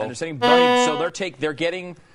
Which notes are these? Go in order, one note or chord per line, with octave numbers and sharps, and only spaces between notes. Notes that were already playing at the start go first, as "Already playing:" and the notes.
B3